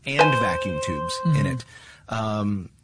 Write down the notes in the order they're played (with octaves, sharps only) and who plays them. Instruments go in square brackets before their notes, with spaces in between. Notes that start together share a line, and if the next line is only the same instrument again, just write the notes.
[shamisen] B4 G#5 [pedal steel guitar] C5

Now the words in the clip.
and vacuum tubes in it. Um,